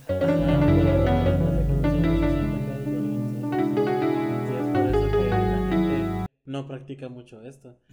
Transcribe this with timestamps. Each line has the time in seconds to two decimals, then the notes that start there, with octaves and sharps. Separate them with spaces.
0.09 F#2 C#4
0.21 C#4
0.24 E3 D4
0.39 G#1
0.48 D4
0.53 C#3
0.61 D4
0.67 F#2 E4
0.82 E3
0.87 C#4
0.96 G#1
1.07 B3
1.12 C#3
1.25 F#2 C#4
1.40 E3
1.55 G#1
1.69 C#3
1.84 F#2 D4
1.98 E3
2.04 E4
2.13 G#1
2.22 C#3 D4
2.42 G#3
2.56 B2
2.71 B2
2.86 D4
3.00 G#3
3.14 B2
3.29 B2
3.43 D4
3.52 F#4
3.58 G#3 E4
3.73 B2 G#4
3.87 B2 F#4
4.01 D4 E4
4.16 G#3
4.30 B2
4.45 B2
4.59 D4
4.74 G#2 F#4
4.89 G#1 G#4
5.04 G#1
5.13 G#4
5.18 F#3
5.32 G#2 F#4
5.46 G#1
5.61 G#1
5.71 F#3 E4
5.91 G#2